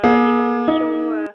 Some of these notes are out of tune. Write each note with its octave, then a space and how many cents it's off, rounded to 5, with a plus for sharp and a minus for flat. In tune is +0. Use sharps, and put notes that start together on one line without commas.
A#3 +45 G#4 +25
D#4 +30 G#4 +25